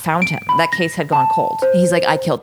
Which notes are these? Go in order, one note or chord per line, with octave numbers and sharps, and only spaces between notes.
D7
B5
A#6
A5
C5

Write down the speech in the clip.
found him. That case had gone cold. He's like, I killed